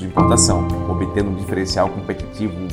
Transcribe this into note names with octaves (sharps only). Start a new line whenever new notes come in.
B1 F2 E4 C6 D6